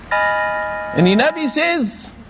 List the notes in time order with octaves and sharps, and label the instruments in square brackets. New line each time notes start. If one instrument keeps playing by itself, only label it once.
[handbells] D#5 G#5 B5 F6 A6 A#6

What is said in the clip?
And the Nabi says